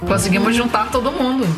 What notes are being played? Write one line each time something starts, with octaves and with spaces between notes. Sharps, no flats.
F3
A2
G3
A#3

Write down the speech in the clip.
Conseguimos juntar todo mundo.